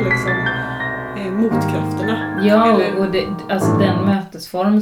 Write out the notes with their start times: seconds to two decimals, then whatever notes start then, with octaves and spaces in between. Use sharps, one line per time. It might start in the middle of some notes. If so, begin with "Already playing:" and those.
Already playing: C2 B2 G#3 C7
0.11 B6
0.28 A6
0.46 G6
0.80 A#6
1.51 G#2 D#3 G3 A#3
2.03 A6
2.21 G#6
2.38 G6
2.56 D6
3.61 A1 G2 E3 A3 D4